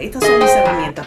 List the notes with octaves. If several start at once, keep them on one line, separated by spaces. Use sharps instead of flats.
G#4 D#5
C5 G5
F2